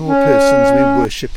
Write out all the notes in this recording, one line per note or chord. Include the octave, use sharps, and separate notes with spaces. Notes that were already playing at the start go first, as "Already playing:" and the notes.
C#4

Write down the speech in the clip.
or persons we worship